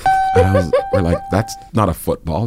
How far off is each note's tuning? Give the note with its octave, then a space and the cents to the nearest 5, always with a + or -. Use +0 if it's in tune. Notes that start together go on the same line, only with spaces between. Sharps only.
G5 -45
G5 +0